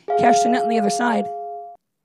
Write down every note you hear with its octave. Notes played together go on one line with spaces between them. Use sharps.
G#4 F5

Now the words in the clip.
cast your net on the other side